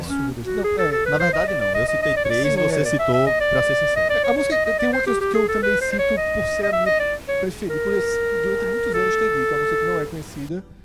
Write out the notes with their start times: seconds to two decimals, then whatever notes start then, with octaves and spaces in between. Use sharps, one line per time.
0.09 C#4
0.45 F#4
0.64 G#4
0.78 A4
0.92 A4
1.06 B4
1.20 C5
1.33 D#5
1.47 D5
1.61 D5
1.75 D#5
1.88 D#5
2.02 D#5
2.16 D5
2.25 C#5
2.30 D5
2.44 C#5
2.57 C#5
2.72 C#5
2.86 D5
2.99 E5
3.13 E5
3.27 D#5
3.40 D5
3.96 D#5
4.10 D5
4.24 C#5
4.37 C#5
4.52 D#5
4.65 D#5
4.79 D5
4.93 C5
5.07 G4
5.21 G4
5.34 G#4
5.48 A4
5.62 B4
5.81 C5
5.92 C5
5.99 C#5
6.17 D#5
6.63 D#5
6.72 E5
6.86 D#5
7.00 D5
7.28 C#5
7.70 A#4
8.94 A4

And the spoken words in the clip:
absurdas. Não, é, Na verdade, não. Eu citei três Sim, e você é. citou, pra ser sincero. É, A música tem uma que eu, que eu também cito por ser a minha preferida, por eu por durante muitos anos ter dito, uma música que não é conhecida,